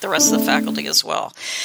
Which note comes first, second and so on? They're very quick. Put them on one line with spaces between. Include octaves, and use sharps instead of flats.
D4 C4 A3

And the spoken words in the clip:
the rest of the faculty as well.